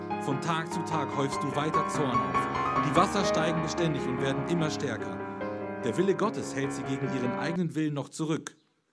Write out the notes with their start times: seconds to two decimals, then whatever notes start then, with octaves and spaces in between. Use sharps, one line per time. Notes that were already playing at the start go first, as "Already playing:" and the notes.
Already playing: G#2 F3
0.10 G#3 G#5
0.31 F3
0.50 G#3
0.71 G#2 A#5
0.91 G#2 A#5
1.12 G#2 C6
1.32 G3 C6
1.52 C#2
1.74 G3 C#6
1.94 C3
2.14 C#2 C#6
2.34 C#2 C#6
2.55 C#2 C6
2.66 D#6
2.76 C3 C#6
2.95 D#2 C#6
3.16 G#3
3.24 D#5
3.36 D#2
3.57 D#2
3.78 F3
3.98 G#3
4.18 C#3
4.38 C#3
4.59 G#2
4.79 G#2
5.00 G3
5.20 G3
5.41 G#2 C5
5.61 G3
5.82 G3
6.02 G3
6.23 C#3
6.43 C#2
6.64 C#2
6.84 C#3
7.03 G3
7.24 G3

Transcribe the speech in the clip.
Von Tag zu Tag häufst du weiter Zorn auf. Die Wasser steigen beständig und werden immer stärker. Der Wille Gottes hält sie gegen ihren eigenen Willen noch zurück.